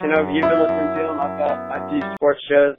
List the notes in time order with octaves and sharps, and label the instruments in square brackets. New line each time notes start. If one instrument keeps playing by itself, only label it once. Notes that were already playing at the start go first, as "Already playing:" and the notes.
Already playing: [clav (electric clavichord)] F#3
F#2
[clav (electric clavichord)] B3 [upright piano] E4
[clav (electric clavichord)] F#2
F#3
F#2
B3
F#2
G3